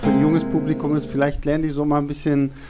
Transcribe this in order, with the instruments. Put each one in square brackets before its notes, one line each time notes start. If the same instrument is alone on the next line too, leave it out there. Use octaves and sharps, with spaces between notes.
[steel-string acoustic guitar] C3 G#3 [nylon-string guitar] A#3 C4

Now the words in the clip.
für ein junges Publikum ist, vielleicht lernen die so mal ein bisschen